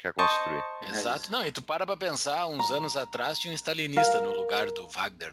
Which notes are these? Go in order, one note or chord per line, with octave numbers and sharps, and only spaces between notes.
C5 D#5 A5 C#6
A#5
A#4 F5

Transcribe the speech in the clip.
quer construir. Exato. Não, e tu para pra pensar, uns anos atrás tinha um stalinista no lugar do Wagner,